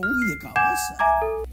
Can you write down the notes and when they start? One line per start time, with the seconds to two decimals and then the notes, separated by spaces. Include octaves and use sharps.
0.03 F6
0.22 C7
0.56 F#5 G#5 D6 G6 G#6 E7
0.99 E5 G#5 A#5 D6 G#6
1.22 A4